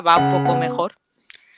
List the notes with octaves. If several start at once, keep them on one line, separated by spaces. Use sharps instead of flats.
C#3 F#5
B3 F#5